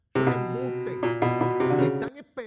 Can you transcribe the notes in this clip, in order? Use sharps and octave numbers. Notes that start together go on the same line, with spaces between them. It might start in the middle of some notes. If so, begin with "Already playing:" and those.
C3
B2
A#2
B2
B2
C3
D3
C#3